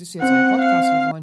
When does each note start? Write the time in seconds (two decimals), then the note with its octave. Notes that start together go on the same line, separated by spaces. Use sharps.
0.21 C4 F#5
0.62 F5